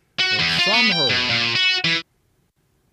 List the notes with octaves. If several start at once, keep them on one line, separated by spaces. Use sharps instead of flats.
F#4
E2
F4
B3
G5
B2
A#2
F#4
E3